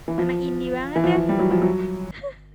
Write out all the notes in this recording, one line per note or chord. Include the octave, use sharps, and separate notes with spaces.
E3
F3
E3
F3
F3
G3
F#3
F3
F#3